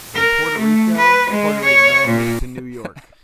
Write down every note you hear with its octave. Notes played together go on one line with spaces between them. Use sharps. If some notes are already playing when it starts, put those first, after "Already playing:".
A#4
A3
B4
G#3
C#5
A#2